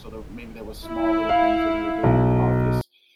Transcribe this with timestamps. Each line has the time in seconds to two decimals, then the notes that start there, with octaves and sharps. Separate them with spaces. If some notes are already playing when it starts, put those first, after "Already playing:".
0.86 E4
1.29 F5
2.03 B1